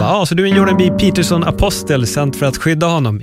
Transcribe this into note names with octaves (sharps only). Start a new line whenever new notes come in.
F#2 A2 G3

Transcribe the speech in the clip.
bara, ah, så du är en Jordan B. Peterson-apostel sänd för att skydda honom?